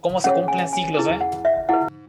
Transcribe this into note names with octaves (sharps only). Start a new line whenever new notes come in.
C#4 G#4 C#5 F#5
G#5
G#5
E4 G#4 B4
F#5
E5
E4 G#4 B4 F#5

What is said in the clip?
cómo se cumplen siglos, eh?